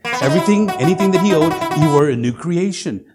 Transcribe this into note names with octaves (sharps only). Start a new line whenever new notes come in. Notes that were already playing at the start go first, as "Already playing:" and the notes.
A#3
B3
C#4
D#4
E4
F#4
F#4
E4
E4
D#4
E4
F#4
E4
F#4
E4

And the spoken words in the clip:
Everything, anything that he owed, you were a new creation.